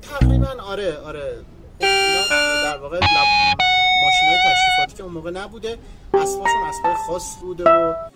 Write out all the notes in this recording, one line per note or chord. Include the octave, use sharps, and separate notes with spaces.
B1
G4 F6
D4
F#2 G#5
F#5
G4
A#5
A5
E5